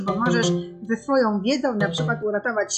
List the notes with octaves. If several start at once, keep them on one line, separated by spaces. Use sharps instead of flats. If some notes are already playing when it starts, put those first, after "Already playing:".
F#3
F3
F3
E3
D#3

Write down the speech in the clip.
bo możesz ze swoją wiedzą na przykład uratować